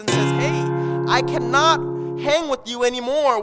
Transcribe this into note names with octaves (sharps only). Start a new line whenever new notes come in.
C#3 F3